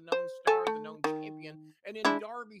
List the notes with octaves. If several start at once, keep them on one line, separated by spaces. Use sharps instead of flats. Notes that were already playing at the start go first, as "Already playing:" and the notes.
C5
A4 G#5
A3
D#3
G#3 D4 E4